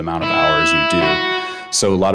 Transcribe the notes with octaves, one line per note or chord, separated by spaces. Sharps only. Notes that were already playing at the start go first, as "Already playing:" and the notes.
E4
F#4